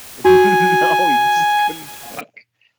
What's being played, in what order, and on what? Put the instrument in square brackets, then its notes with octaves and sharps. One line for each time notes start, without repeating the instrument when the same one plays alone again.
[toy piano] F#4 [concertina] G#5